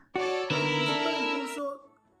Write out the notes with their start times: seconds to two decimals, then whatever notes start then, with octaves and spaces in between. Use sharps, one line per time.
0.16 F#4 A4 C#5 D5
0.50 D3 D#3 B3 E4 A#4 E5 E6
0.88 D4 A4